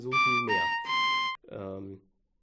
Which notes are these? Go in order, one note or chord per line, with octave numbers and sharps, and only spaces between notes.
D6
A#5
C6